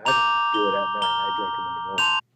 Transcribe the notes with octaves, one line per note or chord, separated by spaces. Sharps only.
A#5 D6 G6 F7
G7
A#5 F6 G7
A5 C6 G6 F7